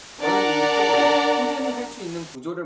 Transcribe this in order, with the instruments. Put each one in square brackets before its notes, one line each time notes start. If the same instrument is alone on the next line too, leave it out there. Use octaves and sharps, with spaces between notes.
[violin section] D4 A#4 D5 F#5 A#5